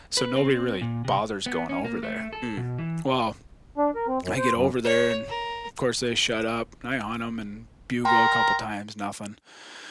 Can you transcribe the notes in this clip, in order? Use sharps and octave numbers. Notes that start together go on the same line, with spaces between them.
B4
C4
A#2
C3
B3
C#4
A#3
A3
A4
B2
E3
D4
A#4
C4
F#2
C5
F#2
C#5
A#4
A#4 G5 A#5 C6